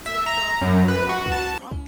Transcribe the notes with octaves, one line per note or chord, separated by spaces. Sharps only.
E5
A#5
F#2
B4
F#4
A5